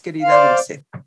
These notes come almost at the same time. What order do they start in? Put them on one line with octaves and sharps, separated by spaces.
F5 C5 D5